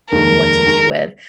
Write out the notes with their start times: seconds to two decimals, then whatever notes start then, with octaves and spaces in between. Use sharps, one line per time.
0.11 F1 D#2 D#3 G#3 A#4
0.66 D#3 G#3